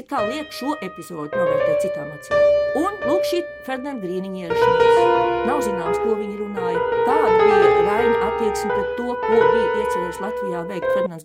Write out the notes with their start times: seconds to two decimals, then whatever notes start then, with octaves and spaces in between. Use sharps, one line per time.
0.18 D#5
1.33 C5
1.46 C#5
1.60 D5
2.31 D5
3.02 D5
4.50 A#4
4.62 B4
4.80 A#4
4.97 F4
5.15 F4
5.86 G#4
6.57 A#4
6.75 B4
6.92 A#4
7.10 A4
7.27 A4
7.39 G#4
7.50 G4
7.62 G#4
7.98 A#4
8.70 B4
9.23 A4
9.32 A#4
9.41 B4
10.82 C5